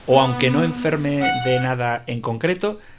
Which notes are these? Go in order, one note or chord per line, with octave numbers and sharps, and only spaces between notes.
B3
F#5